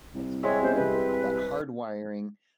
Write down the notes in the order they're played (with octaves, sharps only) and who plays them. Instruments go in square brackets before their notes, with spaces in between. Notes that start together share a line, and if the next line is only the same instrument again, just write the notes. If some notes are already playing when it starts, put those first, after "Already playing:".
[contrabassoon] C2
[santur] G#3 C4 E5 [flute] C#5
[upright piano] G3 B3 C#4 [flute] C5
[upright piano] C3 G3 [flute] B4